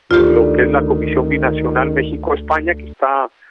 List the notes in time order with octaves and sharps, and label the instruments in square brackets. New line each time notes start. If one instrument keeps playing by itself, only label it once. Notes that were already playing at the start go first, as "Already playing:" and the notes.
[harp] D2 [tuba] D#3 [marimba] F4 G4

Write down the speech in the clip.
lo que es la Comisión Binacional México-España que está